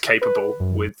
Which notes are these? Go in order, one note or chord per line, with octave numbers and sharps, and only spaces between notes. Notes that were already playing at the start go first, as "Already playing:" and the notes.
B4
F#2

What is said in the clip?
capable with